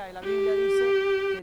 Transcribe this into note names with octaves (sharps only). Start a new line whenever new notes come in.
G4